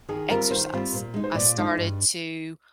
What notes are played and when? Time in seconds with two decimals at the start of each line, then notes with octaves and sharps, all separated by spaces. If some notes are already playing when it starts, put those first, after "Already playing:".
0.09 D#3 G#4
0.30 G3 C4 F4 A#4
0.50 D#3 C5
0.73 G3 C4 F4
0.93 A#2
1.14 G#3 D#4
1.24 C5
1.35 A#2 D5
1.56 G#3 D#4
1.77 G2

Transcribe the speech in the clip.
exercise. I mm-hmm. started to